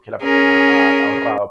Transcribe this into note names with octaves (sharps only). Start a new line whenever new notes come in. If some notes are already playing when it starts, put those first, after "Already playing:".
C#4 G#4 A#4